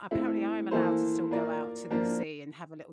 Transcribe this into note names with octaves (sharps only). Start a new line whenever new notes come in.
A3 C4 E4
E3 A#3 E4 A4 C5
A#3 F4 A#4 D5
F3 A#3 D4 F4 A#4